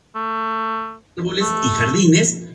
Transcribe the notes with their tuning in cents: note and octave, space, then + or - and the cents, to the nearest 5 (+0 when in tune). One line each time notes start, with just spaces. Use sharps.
A3 +20
A3 -5